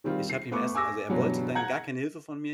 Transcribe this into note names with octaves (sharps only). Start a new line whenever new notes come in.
D#3 G3 C4 F4
C7
A3 B3 C#6 D6
G#5 D6 E6 A#6
G2 B2 E3 F#3 G3
F#5 A#5 G#6